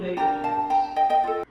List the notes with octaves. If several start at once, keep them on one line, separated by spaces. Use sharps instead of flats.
D4 G4 A#4 G5 A#5
F5 A5
G5 A#5
D#5 G5
D#5 G5
F4 A4